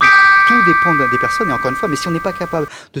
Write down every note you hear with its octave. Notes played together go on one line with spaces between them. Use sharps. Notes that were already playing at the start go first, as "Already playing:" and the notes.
D6 D#6 G6 B6 C#7 D7